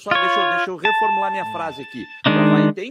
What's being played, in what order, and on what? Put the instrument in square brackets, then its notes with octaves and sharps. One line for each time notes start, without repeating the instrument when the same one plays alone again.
[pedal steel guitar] F4 C#5
A5
D#3 G#3 D4 D#4